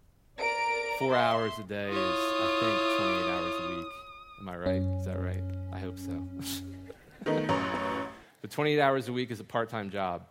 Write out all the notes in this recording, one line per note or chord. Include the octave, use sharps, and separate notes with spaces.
A#4 D5 A#5 D7
E5 C6
E4 F4 C#5 D#6
F#2 C#4
D#3 A3 B3 D#4
A1 F#2 C#4 B4 C#5 A#5